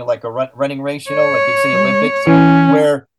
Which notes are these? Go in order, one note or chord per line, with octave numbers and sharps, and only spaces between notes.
C#5
E3 C#4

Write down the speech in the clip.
know, like a run, running race, you know, like you see the mm-hmm. Olympics, where